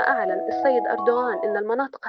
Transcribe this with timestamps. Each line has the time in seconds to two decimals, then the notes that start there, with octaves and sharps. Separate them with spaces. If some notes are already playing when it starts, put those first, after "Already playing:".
Already playing: D#5 E5 F#5
0.10 E5
0.29 E4 B4 D#5
0.51 F#5
0.63 G#5
0.98 C#6
1.16 B5
1.33 E5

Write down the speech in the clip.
أعلن السيد أردوغان أن المناطق